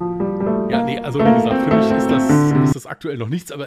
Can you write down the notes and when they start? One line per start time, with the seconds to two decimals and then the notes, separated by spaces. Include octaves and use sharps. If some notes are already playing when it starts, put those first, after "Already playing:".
Already playing: F3
0.20 G3
0.40 G3
0.46 A3
0.73 A#3
1.19 A3
1.25 A#3
1.51 C4
1.71 A3
1.90 C4
2.09 C4
2.29 D3
2.51 D3
2.55 C3